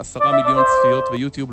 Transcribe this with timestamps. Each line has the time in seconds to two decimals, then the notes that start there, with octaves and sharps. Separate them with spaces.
0.20 D5
0.32 E5
0.45 D5
0.57 C5